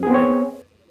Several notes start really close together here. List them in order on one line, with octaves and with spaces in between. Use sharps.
G#4 B3 C4 C#5